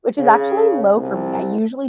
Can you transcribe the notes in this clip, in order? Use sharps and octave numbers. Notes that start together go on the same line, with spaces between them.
C#3
C2